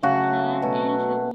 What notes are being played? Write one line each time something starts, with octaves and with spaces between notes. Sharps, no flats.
C#3 F#3 A3 F#4
B2 F#3 A3